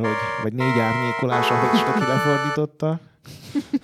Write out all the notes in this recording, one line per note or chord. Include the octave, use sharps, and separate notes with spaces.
A#4 C#5 D5 C6
A#4 E5 C6
A3 F#4 G#4 A4 B4
A4 D5 F#6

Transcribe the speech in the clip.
hogy, vagy négy árnyékolása, hogy Stöki lefordította.